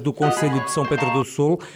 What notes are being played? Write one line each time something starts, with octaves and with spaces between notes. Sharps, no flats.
F4 G4 D#5 F#5
G#4 B5
C#5 C#6
C5 G5
F5 A5 A#5 C#6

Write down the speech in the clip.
do Conselho de São Pedro do Sul.